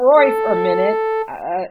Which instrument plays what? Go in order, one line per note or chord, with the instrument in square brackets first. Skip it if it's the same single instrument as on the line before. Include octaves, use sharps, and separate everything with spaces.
[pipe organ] A4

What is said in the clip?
Rory for a minute uh,